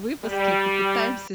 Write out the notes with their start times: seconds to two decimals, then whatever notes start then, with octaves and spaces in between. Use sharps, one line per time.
0.24 G3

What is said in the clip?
выпуске, попытаемся